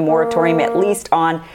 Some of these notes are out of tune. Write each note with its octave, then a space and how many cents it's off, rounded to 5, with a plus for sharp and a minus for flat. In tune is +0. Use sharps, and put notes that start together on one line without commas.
A#3 -5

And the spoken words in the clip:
moratorium at least on